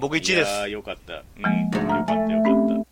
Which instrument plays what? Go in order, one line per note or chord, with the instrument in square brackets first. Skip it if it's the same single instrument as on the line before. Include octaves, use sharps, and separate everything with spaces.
[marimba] F3 G#3 A#3
[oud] D2 G#2
[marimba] A#5 F6
[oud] A3 [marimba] G#5
[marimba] C4 C#4 G4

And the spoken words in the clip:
僕1位です。いやーよかった。うん。よかったよかった。